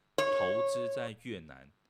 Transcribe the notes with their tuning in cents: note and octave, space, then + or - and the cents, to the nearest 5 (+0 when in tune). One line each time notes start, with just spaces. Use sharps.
C#5 -15